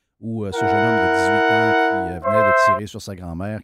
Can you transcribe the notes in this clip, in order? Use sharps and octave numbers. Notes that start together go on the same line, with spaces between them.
E4 A#4 F#5
C5 E5